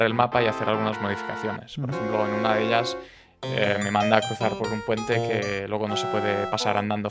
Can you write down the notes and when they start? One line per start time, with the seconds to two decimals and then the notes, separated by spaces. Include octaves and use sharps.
0.10 G#2 G3 B3
0.32 C4 E4 G4 A4 D#5
0.73 E3 C4 G4 A4 D6 E6
0.92 A3 F4 A#4 F#5 B5
1.92 C#4 F4 F#4 C5
3.43 C3
3.64 G#2
3.82 D6
4.01 D#5
4.22 G5
4.41 G3
4.64 A#4
4.97 G#4
5.12 A#2
5.42 D5
5.89 F#3 E5 G5
6.60 B3 A5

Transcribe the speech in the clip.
el mapa y hacer algunas modificaciones. Por ejemplo, en una de ellas eh, me manda a cruzar por un puente que luego no se puede pasar andando